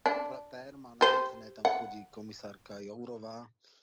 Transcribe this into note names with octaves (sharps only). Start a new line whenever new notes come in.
D4
G4 C5
F#5